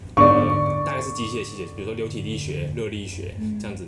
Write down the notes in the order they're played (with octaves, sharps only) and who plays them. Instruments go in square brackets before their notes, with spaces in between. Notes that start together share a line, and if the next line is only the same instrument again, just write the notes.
[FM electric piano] G#2 D3 [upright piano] D5 C#6